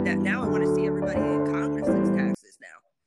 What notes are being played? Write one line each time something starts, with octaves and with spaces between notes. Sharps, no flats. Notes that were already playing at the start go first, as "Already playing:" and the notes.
Already playing: G2 E3 G3 B3
D2 D3 F#3 A3 A4
D5
D2 D3 A3 C5
D5
A2 E3 G3 B3 C5